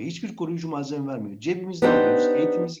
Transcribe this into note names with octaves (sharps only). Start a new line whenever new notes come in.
B3 D4 D#4 G4 C5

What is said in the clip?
Hiçbir koruyucu malzeme vermiyor. Cebimizden alıyoruz. Eğitimimizi